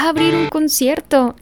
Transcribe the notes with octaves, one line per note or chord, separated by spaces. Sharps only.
D3 A4
G3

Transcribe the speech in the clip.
a abrir un concierto